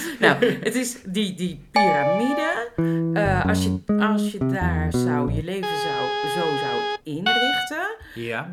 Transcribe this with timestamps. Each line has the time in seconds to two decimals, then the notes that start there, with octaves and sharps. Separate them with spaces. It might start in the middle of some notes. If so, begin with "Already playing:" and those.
1.76 D5 G#5
2.78 E3
3.26 G1
3.45 F#2
3.89 G#3
4.41 C3
4.61 E2
4.94 B2
5.28 A#1
5.63 G#4
7.26 F#5